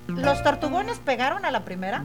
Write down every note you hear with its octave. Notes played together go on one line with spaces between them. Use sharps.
F3
A#1 F4 D5 F5 D#7
C4